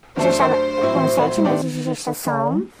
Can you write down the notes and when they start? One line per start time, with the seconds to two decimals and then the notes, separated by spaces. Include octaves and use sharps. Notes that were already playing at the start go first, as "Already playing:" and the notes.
0.16 G2 F#3 A3 D4 A4 C5
0.81 A2 F#3 C4 E4
1.45 A3 D4 G4 D5